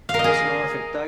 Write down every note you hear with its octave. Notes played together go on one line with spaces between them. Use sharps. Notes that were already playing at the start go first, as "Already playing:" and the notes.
F5
A#4
D#5
G#4